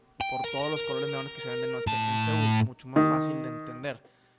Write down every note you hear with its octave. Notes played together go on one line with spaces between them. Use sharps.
G5
A#4
A2 A5
D#3